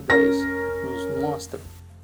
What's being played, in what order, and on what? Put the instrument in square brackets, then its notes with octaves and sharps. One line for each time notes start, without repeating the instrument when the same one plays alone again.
[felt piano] C#4 A#4 A#6